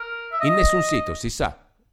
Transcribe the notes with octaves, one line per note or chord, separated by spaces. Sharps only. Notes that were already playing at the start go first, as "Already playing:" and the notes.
Already playing: A#4
E5
D#5